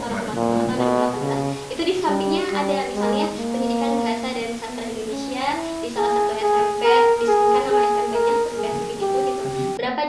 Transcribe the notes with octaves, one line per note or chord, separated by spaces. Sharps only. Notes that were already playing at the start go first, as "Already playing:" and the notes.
A#2
B2
C#3
G3
G3
G#3
A#3
B3
C#4
E4
G#4
G#4
A#4
G#4
G#4
A#4
G#4
G4
G4